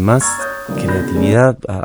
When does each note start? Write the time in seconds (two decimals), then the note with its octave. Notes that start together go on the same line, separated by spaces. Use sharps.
0.20 A#5 C#6 E6 F6 G#6 A6
0.38 C#5 D#6 G6
0.66 D1 C2 D#6
0.87 B2 F#4 B5 G6 A#6
1.01 C#3
1.14 C#3 G3 A3 C4 C#4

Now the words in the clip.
más creatividad,